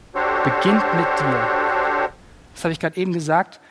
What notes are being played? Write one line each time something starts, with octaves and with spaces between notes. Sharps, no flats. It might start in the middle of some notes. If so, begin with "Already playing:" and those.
D4 F#4 G4 A4 C5 C#5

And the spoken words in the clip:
beginnt mit dir. Das habe ich gerade eben gesagt.